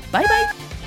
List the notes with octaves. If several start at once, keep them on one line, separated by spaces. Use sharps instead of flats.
G#5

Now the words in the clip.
バイバイ。